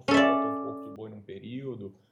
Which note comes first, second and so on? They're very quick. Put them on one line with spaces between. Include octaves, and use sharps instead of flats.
C#4 A4 E5 D5